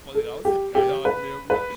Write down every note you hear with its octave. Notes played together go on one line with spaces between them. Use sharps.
A4
G4
G4
B4
B4